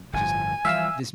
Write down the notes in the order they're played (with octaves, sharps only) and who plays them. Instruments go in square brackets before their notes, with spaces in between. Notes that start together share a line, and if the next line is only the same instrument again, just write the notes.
[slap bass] G1 A2 F3 [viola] G#5
[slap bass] E3 F3 G3 [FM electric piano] E5 F5 E6